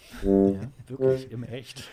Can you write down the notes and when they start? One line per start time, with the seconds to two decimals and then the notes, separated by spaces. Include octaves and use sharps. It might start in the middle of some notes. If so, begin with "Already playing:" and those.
0.24 G2
1.00 C3